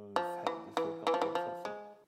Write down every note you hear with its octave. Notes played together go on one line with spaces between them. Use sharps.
F3
E3
E3
E3
F3
E3
F3
G#3